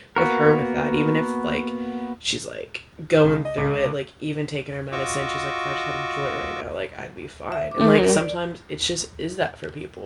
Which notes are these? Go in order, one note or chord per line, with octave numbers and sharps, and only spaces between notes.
A#3 B3 F#4 A#4
C#2
D#5
C#2
F4 F#4 D#5 C#6 D6 E6
E5
D6
A#4
D5